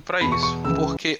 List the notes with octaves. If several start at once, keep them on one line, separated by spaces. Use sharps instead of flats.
E2 B2 B5
C#6
C#6
C#2 C#3 E3 E6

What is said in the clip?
para isso. Porque